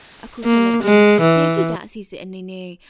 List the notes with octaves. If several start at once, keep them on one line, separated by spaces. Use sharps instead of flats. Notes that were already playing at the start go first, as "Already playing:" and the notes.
A#3
G#3
E3